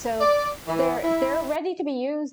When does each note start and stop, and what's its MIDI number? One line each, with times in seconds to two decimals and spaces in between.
0.20 0.49 74
0.68 0.96 52
1.04 1.47 64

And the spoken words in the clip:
So they're they're ready to be used.